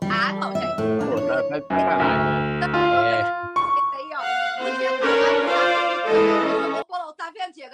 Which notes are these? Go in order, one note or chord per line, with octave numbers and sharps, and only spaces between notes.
G3
E5
A2
D4
C#5
F#2
D2
F4
C#6
F5 F#5
C4 C5
C#4 D4 A#4 B4 C#5
F4 C5 D5 F5
E3 G#3 A4 D#5
C#4 A4